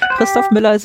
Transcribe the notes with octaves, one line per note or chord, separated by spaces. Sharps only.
F#5
C5
G4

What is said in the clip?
Christoph Müller ist